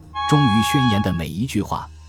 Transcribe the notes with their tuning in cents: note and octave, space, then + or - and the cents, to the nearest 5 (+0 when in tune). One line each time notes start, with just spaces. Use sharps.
G#5 +0 C#6 +10